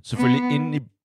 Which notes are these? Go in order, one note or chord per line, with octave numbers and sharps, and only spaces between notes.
B3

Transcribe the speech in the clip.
Selvfølgelig inde i